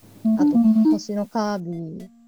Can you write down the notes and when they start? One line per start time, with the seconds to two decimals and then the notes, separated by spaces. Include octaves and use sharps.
0.24 A3
0.39 D4
0.54 A#3
0.64 A3
0.75 A3
0.85 D#4